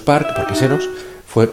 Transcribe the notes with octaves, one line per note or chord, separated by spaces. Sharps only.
E4
E5
G4
D#4
F#4